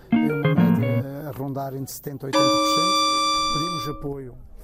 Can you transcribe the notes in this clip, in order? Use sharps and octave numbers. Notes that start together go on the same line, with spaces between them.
A#3 C#4 D#4
A#4
D#3 G#4 C5
A2 F3 A3 A#3
A#2 B3 C#5
D#4 C#5 B5 D6